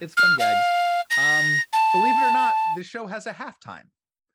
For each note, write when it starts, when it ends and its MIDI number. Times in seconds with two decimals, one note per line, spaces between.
0.17 0.37 89
0.39 1.01 77
1.10 1.61 94
1.73 2.73 81